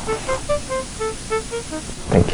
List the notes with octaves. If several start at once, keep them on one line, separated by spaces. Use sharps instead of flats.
A4
C5
D5
C5
A4
A4
A#4
D#4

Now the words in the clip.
Thank